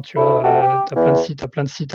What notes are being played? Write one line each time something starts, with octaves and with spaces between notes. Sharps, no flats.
D2 A3 E4
F2 C3 A3 F#4 G4 A4
G4
E2